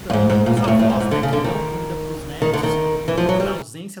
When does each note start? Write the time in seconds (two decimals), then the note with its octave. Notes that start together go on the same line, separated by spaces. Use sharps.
0.10 G2
0.13 G#2
0.30 G#2
0.46 A#2
0.57 G#2
0.64 A#2
0.68 A2
0.79 A2
0.90 G#2
1.00 G#2
1.11 D3
1.23 C#3
1.33 D3
1.44 D#3
2.42 D#3
2.53 D3
2.63 D#3
3.08 E3
3.17 F3
3.29 F#3
3.40 G3